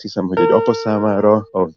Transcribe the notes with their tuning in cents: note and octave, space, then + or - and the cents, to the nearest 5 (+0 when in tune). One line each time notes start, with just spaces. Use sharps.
A#4 -40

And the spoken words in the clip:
hiszem, hogy egy apa számára a